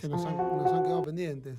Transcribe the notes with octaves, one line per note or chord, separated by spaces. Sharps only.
F3
F#4
F#4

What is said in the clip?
Que nos han, nos han quedado pendientes.